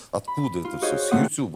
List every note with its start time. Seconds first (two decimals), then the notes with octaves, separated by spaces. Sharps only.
0.28 B5
0.65 F4
0.82 F#4 G#4 C5 C#5 D#5
1.11 C#3 A3 A#3 C4 F#5 D#6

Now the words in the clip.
Откуда это все? С YouTube.